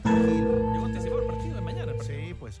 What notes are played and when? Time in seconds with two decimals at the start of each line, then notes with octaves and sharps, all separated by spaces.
0.05 A#1 A2 A#4 B4 A5 G#6